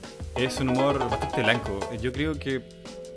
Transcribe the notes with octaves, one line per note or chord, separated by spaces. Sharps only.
A3 C#4
B3 D#4
C#4 E4
D#4 F#4
E4 G#4
G#4 B4
F#4 A4
E4 G#4
E4 G#4
D#4 F#4
D#4 F#4
A3 C#4
A3
A3